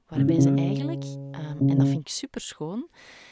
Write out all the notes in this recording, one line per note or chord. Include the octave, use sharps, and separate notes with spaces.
C#3
E3
C#3
C#3
C#3